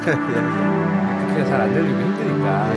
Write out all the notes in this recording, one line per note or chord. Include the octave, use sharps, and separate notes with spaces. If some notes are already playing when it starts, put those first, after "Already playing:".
Already playing: A2 E3 D4
G3
G2 E3 F#3
G3
G2 E3
G2 D3 A3